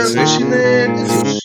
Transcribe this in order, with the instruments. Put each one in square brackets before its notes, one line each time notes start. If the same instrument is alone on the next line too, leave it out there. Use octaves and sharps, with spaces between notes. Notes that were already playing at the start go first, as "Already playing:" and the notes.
Already playing: [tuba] A#2
[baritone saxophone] D#3
C#3
[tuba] G#2 [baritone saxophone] B2
[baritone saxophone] A#2
A#2
C#3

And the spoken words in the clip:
παρένθεση. αυτός είναι τέτοιος.